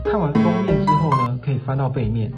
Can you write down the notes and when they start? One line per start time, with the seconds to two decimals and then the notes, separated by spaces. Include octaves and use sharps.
0.05 G#4
0.35 A2
0.68 G3
0.87 B5
1.12 C6